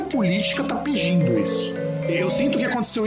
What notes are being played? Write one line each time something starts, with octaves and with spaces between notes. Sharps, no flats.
F3 C#5 D#5
A3 C#4
F3 B4 C#5
A#4 C5
A3 C#4
A4 B4
D#3 B4 C#5
C5 D5
G#3 B3
C#5 D#5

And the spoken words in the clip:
política tá pedindo isso. Eu sinto que aconteceu